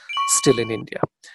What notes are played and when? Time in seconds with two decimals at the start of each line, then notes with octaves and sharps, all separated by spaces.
0.09 D7
0.13 F#7
0.17 C#6